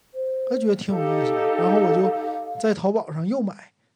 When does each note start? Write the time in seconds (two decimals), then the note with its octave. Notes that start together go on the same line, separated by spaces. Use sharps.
0.14 C5
0.91 D#4 G4 A4 F5